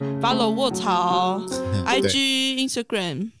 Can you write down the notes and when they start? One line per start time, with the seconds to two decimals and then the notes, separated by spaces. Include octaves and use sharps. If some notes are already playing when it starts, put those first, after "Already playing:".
Already playing: C#3 A3
0.31 A3
0.71 F#3
1.10 F#3
1.51 C4
1.92 G3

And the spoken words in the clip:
follow 卧槽 IG Instagram。